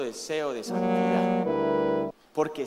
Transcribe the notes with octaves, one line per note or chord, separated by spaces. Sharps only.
F#3 G3 A#3
D2 G3 E4 A#4 B4